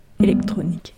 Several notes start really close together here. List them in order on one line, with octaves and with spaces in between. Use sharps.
G#3 B3 G3